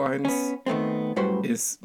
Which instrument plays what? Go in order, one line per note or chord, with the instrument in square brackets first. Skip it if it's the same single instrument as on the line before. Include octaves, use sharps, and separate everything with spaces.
[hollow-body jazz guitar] B3 C#4
D#3 A3 B3 C4
F#2 A2 G3 F#4 B4 C5